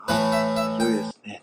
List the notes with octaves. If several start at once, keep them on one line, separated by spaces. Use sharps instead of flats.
A2 E3 A3 B4
E5
E5
G5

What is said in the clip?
あ、そう、いよいよですね。